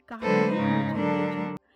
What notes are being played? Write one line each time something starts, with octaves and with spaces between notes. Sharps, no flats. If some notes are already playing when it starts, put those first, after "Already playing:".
D3 F#3 G#3 A4 B4 C5
G#2 C#3 D#4
D3 F#3 D4 A4 A#4